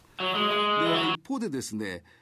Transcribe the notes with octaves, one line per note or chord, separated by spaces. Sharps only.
F#3
G#3
G#3
E3
F#3